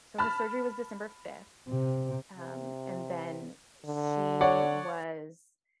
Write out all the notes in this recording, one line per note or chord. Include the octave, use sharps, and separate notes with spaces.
A5 B5 F6
C3
C3
D3
C#5 D5 F#5